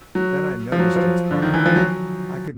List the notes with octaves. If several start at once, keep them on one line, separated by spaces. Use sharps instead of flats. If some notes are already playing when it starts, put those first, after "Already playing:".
F#3
F3
F#3
F3
D3
D#3
E3
F3
F#3